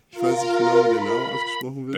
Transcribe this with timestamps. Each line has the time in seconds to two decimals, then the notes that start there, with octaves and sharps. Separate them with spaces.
0.11 F4 A#4
0.84 B5